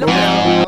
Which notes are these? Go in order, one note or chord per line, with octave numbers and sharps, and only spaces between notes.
G#2 F3 C4 F4
F3 C4 F4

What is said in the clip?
Fue un error,